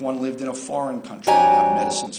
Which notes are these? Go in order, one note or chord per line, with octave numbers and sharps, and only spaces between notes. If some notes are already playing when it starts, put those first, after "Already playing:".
F2 F#3 D4 G4 G#5 A#5